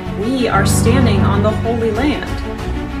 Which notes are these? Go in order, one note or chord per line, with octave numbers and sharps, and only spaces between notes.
D2 G2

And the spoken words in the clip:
we are standing on the Holy Land?